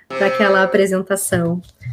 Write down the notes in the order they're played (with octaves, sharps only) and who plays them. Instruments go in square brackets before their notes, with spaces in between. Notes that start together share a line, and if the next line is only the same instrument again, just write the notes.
[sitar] C3